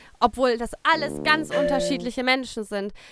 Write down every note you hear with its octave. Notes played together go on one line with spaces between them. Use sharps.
D2
F3 D5